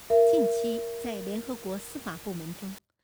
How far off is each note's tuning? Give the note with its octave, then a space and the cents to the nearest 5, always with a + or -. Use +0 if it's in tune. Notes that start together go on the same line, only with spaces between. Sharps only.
A#4 +0 E5 +30